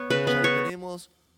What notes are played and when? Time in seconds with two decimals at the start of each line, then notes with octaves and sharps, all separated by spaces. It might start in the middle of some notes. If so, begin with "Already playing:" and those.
Already playing: B3 C#5
0.10 C#3 B4
0.27 B3 B4
0.44 C#3 C#5